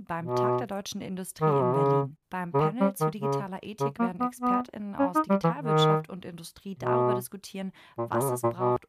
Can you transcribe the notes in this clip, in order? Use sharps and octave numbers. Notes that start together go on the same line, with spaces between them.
B2
D#3
C#3
B2
C#3
C#3
D#3
G3
D#3
C#3
C#3
A#3
B3
B3
C#4
D#4
G3
E3
D#3
B2
A#2
A#2
C#3
B2
A#2
B2